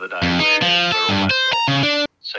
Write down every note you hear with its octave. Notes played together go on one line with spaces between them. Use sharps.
F2
D#4
F3
A4
G2
C5
A#5
C#3
D4